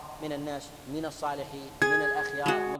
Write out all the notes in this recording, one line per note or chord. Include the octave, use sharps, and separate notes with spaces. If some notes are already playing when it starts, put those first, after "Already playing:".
G#4 G#6
G#3 F#4